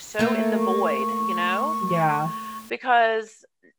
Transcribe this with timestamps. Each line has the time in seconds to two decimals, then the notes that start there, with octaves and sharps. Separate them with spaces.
0.19 A3 A#3
0.59 C#6